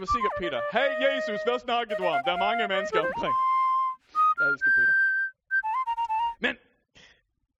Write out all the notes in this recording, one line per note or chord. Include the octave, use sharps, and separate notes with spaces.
D6
C6
D5
D5
D5
D#5
D#5
D#5
F5
G5
F5
D5
D#5
A4
C5
A#5
C6
D#6
F6
G6
G6
A5
C6
A#5
A#5
A5
A#5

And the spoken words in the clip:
var sikkert Peter. Hey Jesus, hvad snakker du om? Der er mange mennesker omkring. Jeg elsker Peter. Men